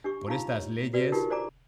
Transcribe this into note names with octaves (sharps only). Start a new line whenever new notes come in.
D4 G4 C#6
D#4 F4 F5 A#5 B5
C#5
F#4 B4 D5
D4 D#4 F4 G4 A#4
C5 D5 G#5 A#5 D6